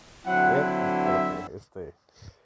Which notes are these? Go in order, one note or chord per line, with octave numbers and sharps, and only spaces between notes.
D3 F#3 C4 E4 F#5
E5